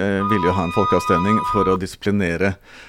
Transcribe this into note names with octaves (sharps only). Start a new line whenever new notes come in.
B5 D#6